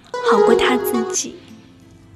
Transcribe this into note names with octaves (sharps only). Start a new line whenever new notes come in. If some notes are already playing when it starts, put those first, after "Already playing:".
B4
A#4
G#4
F#4
G#4
F#4